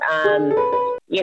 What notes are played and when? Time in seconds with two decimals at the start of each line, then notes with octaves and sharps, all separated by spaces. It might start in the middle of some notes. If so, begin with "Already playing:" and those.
0.24 G#4
0.51 A4
0.57 B4
0.73 B4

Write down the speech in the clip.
Um, you